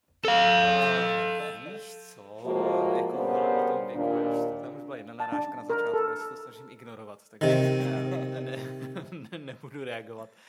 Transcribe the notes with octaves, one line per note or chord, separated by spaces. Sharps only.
A4 F5
A2 F3 G#3 A#3 F#4
C#3 G3 B3 D4 A#4 C5
D#2 A#2 D4
A5
D4
A#4
A4
C3 D#3